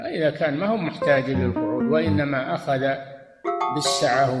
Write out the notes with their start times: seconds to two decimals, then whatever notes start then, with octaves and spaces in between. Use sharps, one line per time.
1.02 C5
1.34 F#2
1.56 D#4
1.80 A#3
2.06 G2
3.44 F4 G4 G#4 F5 E6
3.60 F#5 G5 A5 C#6 D#6
3.84 G4 C#5 F5 G5 B5 C#6
4.11 C#4 G4 D6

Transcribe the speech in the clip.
إذا كان ما هو محتاج للقعود وإنما أخذ بالسعة